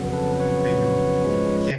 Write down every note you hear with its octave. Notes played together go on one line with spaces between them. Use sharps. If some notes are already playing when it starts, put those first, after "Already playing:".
Already playing: F2 C#3 F#3 B3
A4 B4
B4 C#5
G#2 F3 G#3 C#4